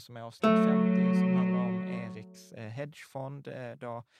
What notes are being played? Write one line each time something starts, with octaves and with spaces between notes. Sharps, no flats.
F#3 A3